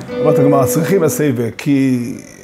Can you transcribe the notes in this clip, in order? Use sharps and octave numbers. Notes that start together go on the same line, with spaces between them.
B3 D4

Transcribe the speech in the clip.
אומרת הגמרא, צריכים הסייבה, כי